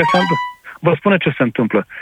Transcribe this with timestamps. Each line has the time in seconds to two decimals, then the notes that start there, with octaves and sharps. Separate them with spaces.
0.02 A#5
0.08 C#6
0.14 G5
0.20 B5